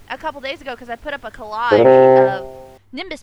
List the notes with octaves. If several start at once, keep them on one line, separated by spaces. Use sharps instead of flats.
G#2
A#2
C3